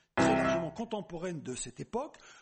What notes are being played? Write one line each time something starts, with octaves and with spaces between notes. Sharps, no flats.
C2 C3 E3 E5
G5
E5
E5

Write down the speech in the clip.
très largement contemporaines de cette époque,